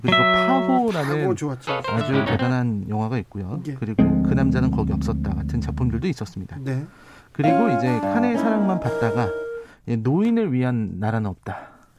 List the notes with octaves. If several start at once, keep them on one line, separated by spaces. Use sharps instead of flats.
F#3 E5
G#4 A4 B4 C#5 D#5 F5
A#4 C5
D3 E5
G#2 C#3 G#3 C#4 E4 G4
G1 G2 B3 C#4 D#4 C#5
C4
D2 F3 G#3 C4
C#4 F4 F5
D4
G2
A#3 C#4 D#4 E4
A#4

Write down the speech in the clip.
그리고 파고라는 파고 좋았죠. 아주 대단한 영화가 있고요. 예. 그리고 그 남자는 거기 없었다 같은 작품들도 있었습니다. 네. 그리고 이제 칸의 사랑만 받다가 노인을 위한 나라는 없다.